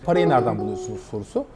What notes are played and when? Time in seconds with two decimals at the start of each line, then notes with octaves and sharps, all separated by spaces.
0.16 G#4
0.27 F4
0.37 F#4
0.48 E3
0.59 F#4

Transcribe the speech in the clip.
Parayı nereden buluyorsunuz sorusu.